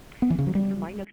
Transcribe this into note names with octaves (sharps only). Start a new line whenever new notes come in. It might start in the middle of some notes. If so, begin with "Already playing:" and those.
B3
E3
C#3
F#3
G3